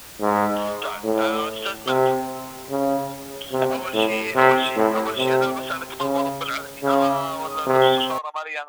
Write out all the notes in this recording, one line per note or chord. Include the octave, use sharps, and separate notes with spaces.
G#2
A2
C3
C#3
C3
A2
C3
A2
C3
C#3
C#3
C3